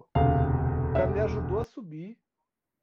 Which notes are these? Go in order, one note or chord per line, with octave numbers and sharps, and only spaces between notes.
E1 D2 C3 F5
E5